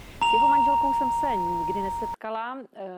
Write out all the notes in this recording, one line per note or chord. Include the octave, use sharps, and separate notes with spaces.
A#5 F7